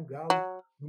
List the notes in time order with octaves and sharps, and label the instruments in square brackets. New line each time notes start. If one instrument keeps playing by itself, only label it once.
[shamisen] F#3